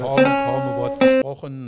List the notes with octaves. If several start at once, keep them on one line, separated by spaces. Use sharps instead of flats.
C4
C#4
C4